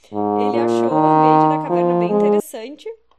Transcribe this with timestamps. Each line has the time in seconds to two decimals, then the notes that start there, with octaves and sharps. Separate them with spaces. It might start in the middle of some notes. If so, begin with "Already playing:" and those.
0.13 G#2
0.53 A#2
0.91 D#3
1.70 F3
2.09 G#3